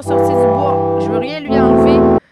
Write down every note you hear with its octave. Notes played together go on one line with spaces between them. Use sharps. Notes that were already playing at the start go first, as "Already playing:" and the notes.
G2 E3 G3
E2 B2 A3 C4